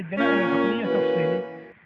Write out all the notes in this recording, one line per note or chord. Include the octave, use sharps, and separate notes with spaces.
A#2 A#3 C#4
E3 A#3 C#4 F#4 B4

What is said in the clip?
الدلائل العقلية تفصيلي